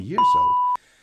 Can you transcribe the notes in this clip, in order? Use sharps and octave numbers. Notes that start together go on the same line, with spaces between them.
B5